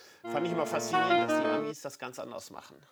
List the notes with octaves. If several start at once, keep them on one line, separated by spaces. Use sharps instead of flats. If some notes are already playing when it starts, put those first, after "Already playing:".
A#2 F4
A3
A#2
A#2 F#4
F4
A#2
D#4
A3
D#4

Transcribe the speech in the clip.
fand ich immer faszinierend, dass die Amis das ganz anders machen.